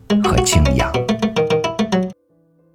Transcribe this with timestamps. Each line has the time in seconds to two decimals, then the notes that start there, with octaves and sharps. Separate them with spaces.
0.10 G#3
0.25 F#4
0.38 F#4
0.53 E4
0.66 C#4
0.80 E4
0.94 B2
1.09 A3
1.23 A3
1.37 D#3
1.51 D#3
1.64 E4
1.79 A3
1.93 F#3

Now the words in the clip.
和敬仰。